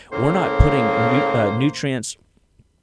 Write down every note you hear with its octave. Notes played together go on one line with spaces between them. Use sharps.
A2 C#3 A#3 C5